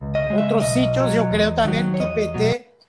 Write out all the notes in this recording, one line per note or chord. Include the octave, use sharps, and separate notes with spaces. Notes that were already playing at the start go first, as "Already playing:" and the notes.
Already playing: C#2
D#5
C#3 G#3
E5
B1 D#5
B2 F#3
E2
D#3 F#3
C#5
E2 D#5
B2 F#3